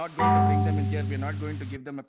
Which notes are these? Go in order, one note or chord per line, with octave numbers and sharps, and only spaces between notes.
G2 F#3 G#3 F#5 D6